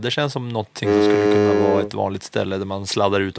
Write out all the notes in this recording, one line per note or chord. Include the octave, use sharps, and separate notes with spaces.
G#2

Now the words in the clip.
Det känns som någonting som skulle kunna vara ett vanligt ställe där man sladdar ut